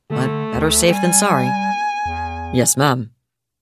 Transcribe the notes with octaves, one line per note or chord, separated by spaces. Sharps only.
D3 A3
D2
G3 G#5
E2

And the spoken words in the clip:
but better safe than sorry. Yes, ma'am.